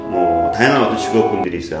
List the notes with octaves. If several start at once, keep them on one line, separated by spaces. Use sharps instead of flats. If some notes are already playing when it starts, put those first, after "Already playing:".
Already playing: G#3 C#4 E4
F5
F#5
G#3 C#4 E4 G4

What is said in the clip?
뭐 다양한 어떤 직업군들이 있어요.